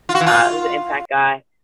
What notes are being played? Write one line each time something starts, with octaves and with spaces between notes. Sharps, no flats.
F4
F#4
E3
F4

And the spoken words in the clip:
uh, who's an Impact guy.